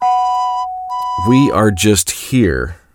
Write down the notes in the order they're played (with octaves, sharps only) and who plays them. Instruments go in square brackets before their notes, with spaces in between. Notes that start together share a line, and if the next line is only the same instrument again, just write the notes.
[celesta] F#5 [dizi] B5
[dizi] B5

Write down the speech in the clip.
we are just here,